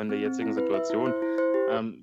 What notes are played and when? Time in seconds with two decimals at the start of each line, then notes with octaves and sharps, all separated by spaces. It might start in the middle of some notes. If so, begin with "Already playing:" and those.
0.09 C4
0.26 C4
0.42 E4
0.58 B4
0.74 E5
0.90 E4
1.06 C5
1.22 E4
1.38 C5
1.54 G4